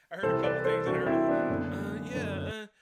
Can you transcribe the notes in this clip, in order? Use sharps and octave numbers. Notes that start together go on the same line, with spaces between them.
C2 C3 E3 A4 C5
B4 D5
A4 C5
C2 C3 E3 D4 F#4
C4 E4
B3 D4
F#1 F#2 D3
F#1 F#2 D3